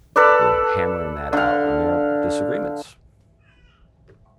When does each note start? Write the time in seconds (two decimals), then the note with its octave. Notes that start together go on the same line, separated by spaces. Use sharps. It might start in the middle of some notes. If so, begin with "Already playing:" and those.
0.16 A4 B4 D5
1.33 D3 F5